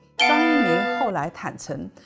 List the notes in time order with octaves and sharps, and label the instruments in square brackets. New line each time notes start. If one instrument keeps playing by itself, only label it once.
[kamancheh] B3 B4 [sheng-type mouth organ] F5 [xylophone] F#5 D7 G7 [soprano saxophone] A5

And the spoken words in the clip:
张一鸣后来坦诚，